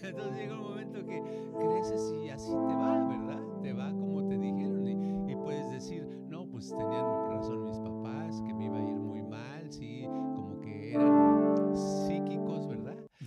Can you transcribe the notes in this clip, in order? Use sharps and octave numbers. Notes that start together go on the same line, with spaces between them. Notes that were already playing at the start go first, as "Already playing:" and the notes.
Already playing: C3 E3 A3
G4 C5
E4 A4
A2 A3 E4 A4
C4 E4
A2 E3 G3
D4 G4
C3 G3 E4 A4
E4 A4
A3
A2
D4 G4
D3 A3
C4 E4
D3 G3 A3 D4
A3